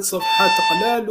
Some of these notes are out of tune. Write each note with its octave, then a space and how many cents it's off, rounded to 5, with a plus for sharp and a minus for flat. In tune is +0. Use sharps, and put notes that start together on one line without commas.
A5 +20